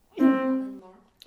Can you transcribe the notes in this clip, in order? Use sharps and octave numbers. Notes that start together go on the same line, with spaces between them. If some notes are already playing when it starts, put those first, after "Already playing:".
C4